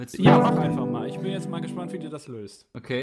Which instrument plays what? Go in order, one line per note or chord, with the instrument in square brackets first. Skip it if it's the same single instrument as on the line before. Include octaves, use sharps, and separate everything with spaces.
[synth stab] D3 E3 G3 B3